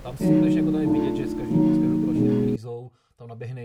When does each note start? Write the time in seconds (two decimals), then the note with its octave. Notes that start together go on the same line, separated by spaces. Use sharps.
0.19 D#3 F#3 A3
0.85 A3 D4 F4 A4
1.50 D#3 F#3 A#3
2.15 B2 G#3 C#4